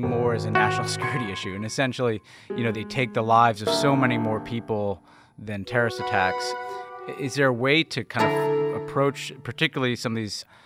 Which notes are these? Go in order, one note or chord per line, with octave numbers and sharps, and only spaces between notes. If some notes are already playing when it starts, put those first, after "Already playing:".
G#1
F#4
C6 G#6 C#7
G#3
D#1 D4 A#4 E5
F#4 B4
F#5 B5
G4
F#4
D3 D4 E4 A#4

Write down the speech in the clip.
more as a national security issue? And essentially, you know, they take the lives of so many more people than terrorist attacks. Is there a way to kind of approach, particularly some of these